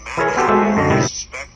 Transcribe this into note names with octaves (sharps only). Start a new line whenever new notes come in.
E3 E4 G#4 A#4 C#5
B3 C4 F#4 G4 A4 C5
G#3 A3 F#4 A4 C5 E5
G#3 A3
F#2 D3 D#5
A2 C3 D#3 G3 E4